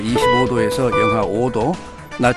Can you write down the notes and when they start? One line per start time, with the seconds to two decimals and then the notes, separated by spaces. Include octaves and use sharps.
0.15 A4
0.21 B4 B5
0.57 B4
0.92 B4 D6